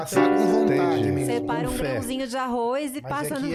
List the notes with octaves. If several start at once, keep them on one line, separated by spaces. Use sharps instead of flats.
D4 F#4 G4 B4 F5 G5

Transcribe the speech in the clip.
passar com vontade Entendi. mesmo. Separa um fé. grãozinho de arroz e Mas passa aqui no...